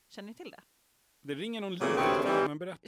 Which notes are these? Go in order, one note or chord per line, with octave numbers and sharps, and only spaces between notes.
A#2 C#3 E3 F#3 A3
D2 C3 B3 C4 C#5
D#3 E3 G3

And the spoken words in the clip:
Känner ni till det? Det ringer någon liten klocka, men berätta.